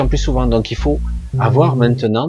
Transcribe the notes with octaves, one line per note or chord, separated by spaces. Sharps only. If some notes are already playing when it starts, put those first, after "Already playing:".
G1
A#1
C3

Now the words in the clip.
en plus souvent. Donc il faut avoir maintenant